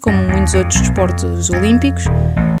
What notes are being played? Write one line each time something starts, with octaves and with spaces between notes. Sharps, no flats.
F#2
D#2
F2
B1
F2
F2
D#1
A1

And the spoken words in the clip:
como muitos outros desportos olímpicos.